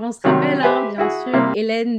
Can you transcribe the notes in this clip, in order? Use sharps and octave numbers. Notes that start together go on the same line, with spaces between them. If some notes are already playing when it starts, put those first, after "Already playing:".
C3 D#3 F#3 G3
G4 B4 C5 E5 G#5
E4 F#4 G#4
C3 G3 A#3 E4